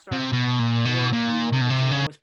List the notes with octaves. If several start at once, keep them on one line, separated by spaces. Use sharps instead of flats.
C3
B2
A#2
B2
A#2
C3
B2
C3
C#3